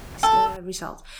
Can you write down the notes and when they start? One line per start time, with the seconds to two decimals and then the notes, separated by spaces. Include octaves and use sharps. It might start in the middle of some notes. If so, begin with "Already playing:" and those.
0.23 A4